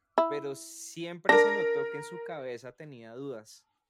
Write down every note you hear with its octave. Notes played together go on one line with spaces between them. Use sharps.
E4
D4 A#4 A#6